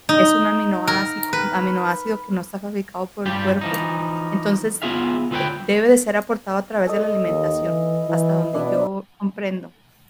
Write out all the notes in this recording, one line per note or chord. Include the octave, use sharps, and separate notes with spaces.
D#4
A#4
B4
G2 G3 F4 G4
E3 F3 D#4
B3 E4 F4 G#4 E5 F5
D2 F4 A4 B4 C#5 G5
A4 D#5
D#2
E3
E3
B2 D4 E4 B4